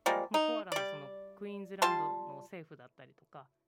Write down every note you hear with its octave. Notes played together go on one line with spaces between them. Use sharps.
F3 G3 G#3 A#3
D#4
G3 D5
G3 F4 A5 C6